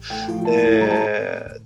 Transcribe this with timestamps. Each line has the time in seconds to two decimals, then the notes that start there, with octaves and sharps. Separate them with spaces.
0.10 A3 G5
0.28 F3
0.45 E4 A5
0.63 A2
0.81 G3 A#5
0.90 A5